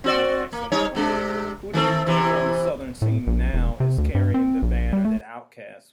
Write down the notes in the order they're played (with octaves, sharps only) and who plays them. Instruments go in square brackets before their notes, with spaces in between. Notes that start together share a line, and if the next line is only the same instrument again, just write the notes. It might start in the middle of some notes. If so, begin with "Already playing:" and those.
[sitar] C4 F#4 D5
A#3
G3 D#4 C#5
C3 G#3 D4
D#3 A3 C4
E2 C3 E3
[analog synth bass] A2
A#1
E1
C3
D2
G2
C4
A#1
G3
A3